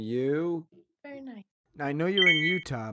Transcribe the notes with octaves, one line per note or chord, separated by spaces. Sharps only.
B6 C#7 G7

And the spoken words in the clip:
you. Very nice. Now, I know you're in Utah,